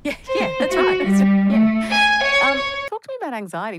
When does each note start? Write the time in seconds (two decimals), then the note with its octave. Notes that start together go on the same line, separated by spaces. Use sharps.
0.28 C5
0.68 F#4
1.04 G3
1.48 A3
1.92 G#5
2.23 C#5
2.55 C#5